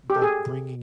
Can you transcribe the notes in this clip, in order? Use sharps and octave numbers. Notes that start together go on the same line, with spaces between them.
G4
A4
G#4